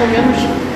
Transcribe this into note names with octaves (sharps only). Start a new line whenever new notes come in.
D#2 D3 G#3 G#5
F5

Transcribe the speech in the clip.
ou menos